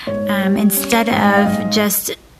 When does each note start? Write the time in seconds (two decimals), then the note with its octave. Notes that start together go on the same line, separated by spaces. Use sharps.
0.07 G#2 C#5
0.42 G3
0.77 C#4
1.11 G#2
1.20 G#5
1.29 G5
1.37 F5
1.45 G#2 D#5